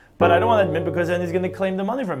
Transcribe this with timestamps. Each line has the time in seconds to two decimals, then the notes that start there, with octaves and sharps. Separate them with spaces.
0.21 G2 F#4 A4 C#5